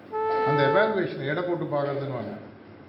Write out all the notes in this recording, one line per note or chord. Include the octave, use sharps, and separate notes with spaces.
A4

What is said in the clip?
அந்த எவாலுவேஷன் எடை போட்டு பார்க்கறதுன்னு